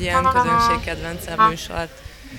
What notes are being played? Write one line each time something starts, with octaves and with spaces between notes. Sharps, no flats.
C4
C4
B3
A#3
A3